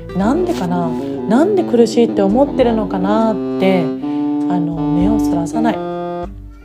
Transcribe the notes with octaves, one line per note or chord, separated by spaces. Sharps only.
G#2
A2
A#2
B2
C3
B2
C3
B2
C#3
B2
A#2
A2
A2
A2
G#2
A2
G#2
G2
F2
E2
F2
F#2
G2
G2
G#2
B2
C3
D3
D3
D#3
F3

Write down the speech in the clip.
なんでかななんで苦しいって思ってるのかなってあの目をそらさない